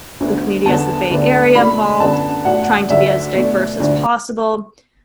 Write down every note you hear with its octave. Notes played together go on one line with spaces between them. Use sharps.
D2 D3 B3
E2 D3 B3 A5
D2 D3 B3 D4
B2 A3 D4 B5
F#2 D3 B3 D4 A5
A2 F#3 D4 F#5
D2 D3 F#3 D4 E5
B2 A3 D4
D2 D3 A3 D4